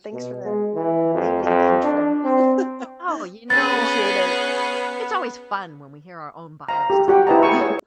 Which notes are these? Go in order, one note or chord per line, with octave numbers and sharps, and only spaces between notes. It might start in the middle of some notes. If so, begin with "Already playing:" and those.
B2
G#3
E3
F2
F2
D4
C4
B3 C#4 G#4 C#5 A6
C5 F5 A#5
G4 A4
F#4 G4 F#5 G5
E4 B4 C5 D#5 A5 A#5
G#4 G#5 C#6 E6
A4 C#5